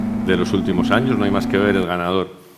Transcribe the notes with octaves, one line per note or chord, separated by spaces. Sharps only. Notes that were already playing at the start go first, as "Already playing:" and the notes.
Already playing: A2 G#3 A#3
C#4
A#2 A#3 C4